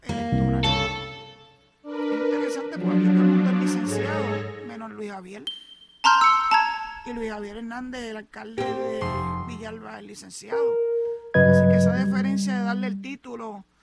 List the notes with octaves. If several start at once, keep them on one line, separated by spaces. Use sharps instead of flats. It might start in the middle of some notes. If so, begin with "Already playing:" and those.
A#3
C2
G2 C#3 A4
D4 A#4 B4
F3 F#3 D4
G#2 G#4 A4 C#5 A#6
G7
A5 A#5 C6 F6 G6
E6 C#7
A5 A#5 G#6
C4 G4
F1 C6
A#4
G2 C#3 F#3 B4 D#5 G#6
G3